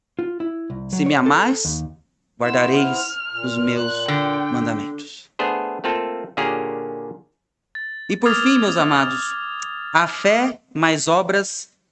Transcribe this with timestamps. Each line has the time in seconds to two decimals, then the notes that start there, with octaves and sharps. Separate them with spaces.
0.19 F4
0.40 E4
0.70 C2
0.93 F#3
1.06 C#5
1.26 A4
1.65 D#2
2.44 B3 E4 C5 E6
2.74 F6
3.32 A#2
3.78 F#6
4.08 D3 G5
5.39 A3 B3 D4 G#4 C5
5.84 A3 A#3 C4 F4 A4
6.37 A#2 D3 A#3 C#4 G4 G#4
7.75 A6
8.25 D6 D#6 F6 G#6 A6 F7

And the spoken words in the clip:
Se me amais, guardareis os meus mandamentos. E por fim, meus amados, a fé mais obras,